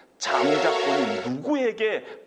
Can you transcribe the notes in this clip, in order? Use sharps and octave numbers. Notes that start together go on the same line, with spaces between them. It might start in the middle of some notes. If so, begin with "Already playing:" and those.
F#4 A4 A#4 C#5 E5 F5